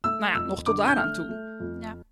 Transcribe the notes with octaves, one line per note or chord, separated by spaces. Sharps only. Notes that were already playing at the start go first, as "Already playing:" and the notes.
A3 E6
F2 E6
D3 D6
G6
A3 F6
A3
F2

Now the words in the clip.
nou ja, nog tot daaraan toe. Ja.